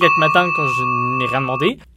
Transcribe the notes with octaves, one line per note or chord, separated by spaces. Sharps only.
C#6 D6 E7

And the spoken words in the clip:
quatre matins quand je n'ai rien demandé.